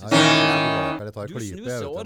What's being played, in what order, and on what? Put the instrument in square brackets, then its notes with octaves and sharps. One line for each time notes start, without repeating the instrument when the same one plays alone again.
[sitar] D#3 E3 C#4